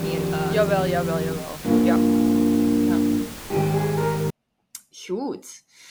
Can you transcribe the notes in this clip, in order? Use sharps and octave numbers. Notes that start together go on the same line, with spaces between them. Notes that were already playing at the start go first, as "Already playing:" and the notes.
Already playing: F2 D#3 G3
G2 F3 A#3
G#2 D#3 G3 G4
G#4
A#4